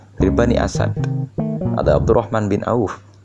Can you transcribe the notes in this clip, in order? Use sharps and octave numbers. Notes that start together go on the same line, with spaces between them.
C#2 G#3 C#4
G#2 D#3
C3 D#3
D#3 A3
A#2 F#3
C2 F2 D3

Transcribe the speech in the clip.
dari Bani Asad. Ada Abdurrahman bin Auf